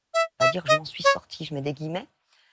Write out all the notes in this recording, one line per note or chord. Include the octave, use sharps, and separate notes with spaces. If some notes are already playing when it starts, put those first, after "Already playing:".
E5
E5
D#5
C#5